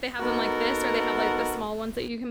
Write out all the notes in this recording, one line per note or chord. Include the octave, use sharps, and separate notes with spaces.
B3 D#4 F#4 A4 A#4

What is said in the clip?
They have them like this, or they have like the small ones that you can